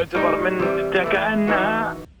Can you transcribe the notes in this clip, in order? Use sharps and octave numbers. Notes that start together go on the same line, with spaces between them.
A2 G3 D#4
C3 E3 G3
E3 A3 E4
E3 B3 D#4 F#4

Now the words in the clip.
تعتبر من كأنها